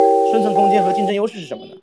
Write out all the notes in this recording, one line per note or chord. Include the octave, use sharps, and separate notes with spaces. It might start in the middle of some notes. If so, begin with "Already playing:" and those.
Already playing: E4 G4 A#4 C#5 G5
G5